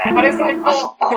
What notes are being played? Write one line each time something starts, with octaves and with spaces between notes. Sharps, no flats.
A3
F4
D#4
E4